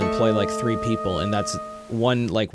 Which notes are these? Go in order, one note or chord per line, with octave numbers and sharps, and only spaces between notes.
A3 D#5 C#6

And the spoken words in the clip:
employ like three people, and that's one like